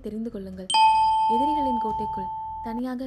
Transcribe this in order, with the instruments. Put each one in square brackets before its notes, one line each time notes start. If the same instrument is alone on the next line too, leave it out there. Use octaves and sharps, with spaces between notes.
[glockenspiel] A5 G7